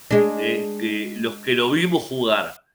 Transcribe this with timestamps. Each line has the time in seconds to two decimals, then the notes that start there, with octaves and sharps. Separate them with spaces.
0.11 G#3 D4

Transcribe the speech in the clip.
eh, que los que lo vimos jugar,